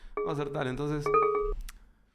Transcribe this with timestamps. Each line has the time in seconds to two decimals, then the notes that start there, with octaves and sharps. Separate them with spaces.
0.17 G#4
1.06 G#4
1.14 A4
1.23 G#4
1.35 G#4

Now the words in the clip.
Vamos a hacer tal. Entonces,